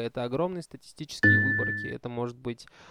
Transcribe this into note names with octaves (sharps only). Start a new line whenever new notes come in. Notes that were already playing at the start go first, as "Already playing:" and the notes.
G#2 F#6 A6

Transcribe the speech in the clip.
Это огромные статистические выборки. Это может быть